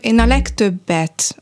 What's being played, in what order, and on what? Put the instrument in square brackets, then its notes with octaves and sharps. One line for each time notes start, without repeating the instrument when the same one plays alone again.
[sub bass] A#1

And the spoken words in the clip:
én a legtöbbet